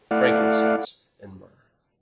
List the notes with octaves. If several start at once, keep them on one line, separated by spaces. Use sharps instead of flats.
A3 E4 D5 F5 F#5